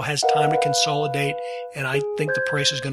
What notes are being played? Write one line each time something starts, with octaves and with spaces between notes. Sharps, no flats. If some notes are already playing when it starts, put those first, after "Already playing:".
A#4 B4 D#5 F5 F#5
B4 F5
G#4
C5 G6 G#6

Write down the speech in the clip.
has time to consolidate and I think the price is going